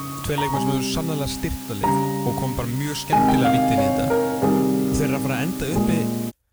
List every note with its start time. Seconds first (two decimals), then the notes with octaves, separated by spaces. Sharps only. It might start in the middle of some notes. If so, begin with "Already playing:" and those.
Already playing: C#3 C#6 D#6
0.38 A#5
0.53 C3 G3 G#5
1.83 C#3 G3 A#5
3.12 C3 D#3 G#3 G#5
3.28 G5
3.45 F5
3.78 C#5
4.10 A#4
4.42 C3 D#3 G3 G#4
5.72 A#2 G#3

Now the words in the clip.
Tvei leikmann sem hefur sannlega styrtalið Og kom bara mjög skemmtilega vitt inn í þetta. Og þeir eru að fara að enda uppi